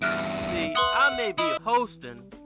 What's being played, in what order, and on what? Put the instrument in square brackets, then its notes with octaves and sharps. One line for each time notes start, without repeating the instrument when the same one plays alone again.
[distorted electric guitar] E2 G2 [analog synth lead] E5 [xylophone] F6 F#6 D7
[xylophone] B4 C6 D#6 [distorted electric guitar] F#5
[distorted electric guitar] E4 [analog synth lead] D#5 [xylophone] B5 D#6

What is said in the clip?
See, I may be hosting